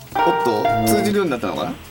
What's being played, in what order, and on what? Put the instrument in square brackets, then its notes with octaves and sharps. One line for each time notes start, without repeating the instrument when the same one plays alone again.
[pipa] G4 A4 A#4
[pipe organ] A2 [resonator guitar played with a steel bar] F5